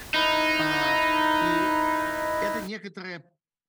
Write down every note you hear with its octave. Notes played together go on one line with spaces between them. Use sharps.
D#4 E4 B4 D#5